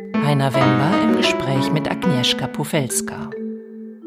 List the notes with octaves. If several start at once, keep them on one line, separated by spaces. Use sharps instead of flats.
A3
E4
G#2 D#4
D#4
F#3
E4
C#3
B3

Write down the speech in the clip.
Heiner Wember im Gespräch mit Agnieszka Pufelska.